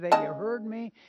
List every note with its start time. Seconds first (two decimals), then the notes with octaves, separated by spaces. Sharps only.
0.12 C#3 G#3 A5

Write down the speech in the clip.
that you heard me